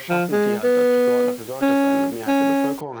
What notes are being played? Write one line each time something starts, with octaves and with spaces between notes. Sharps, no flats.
F3
G#3
B3
C#4
C#4